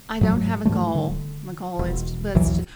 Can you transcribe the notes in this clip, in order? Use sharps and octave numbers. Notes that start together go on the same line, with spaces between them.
G#2 F#3
G#2 E3 G3 A3
D3
E1
A#1 D#2 E3 F#3